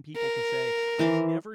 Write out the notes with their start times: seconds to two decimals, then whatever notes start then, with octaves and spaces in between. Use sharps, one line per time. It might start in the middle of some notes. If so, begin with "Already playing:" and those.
0.17 A#4
0.99 E3 C5 D6